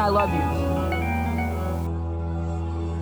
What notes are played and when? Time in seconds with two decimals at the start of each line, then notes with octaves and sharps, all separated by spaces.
0.20 A5
0.27 C#4 G#5
0.52 C#4
0.76 F#3
0.92 F#5
1.01 A#3 G5
1.26 A#3
1.38 F#5
1.51 F#3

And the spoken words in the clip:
I love you.